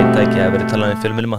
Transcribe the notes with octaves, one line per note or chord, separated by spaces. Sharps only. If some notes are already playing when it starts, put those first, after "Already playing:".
Already playing: B2 G3 A3 C4 F#4